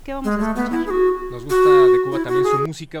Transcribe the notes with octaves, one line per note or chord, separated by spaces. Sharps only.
G#3
A3
B3
E4
G#4
F#4
F#4
E4
F#4
G#4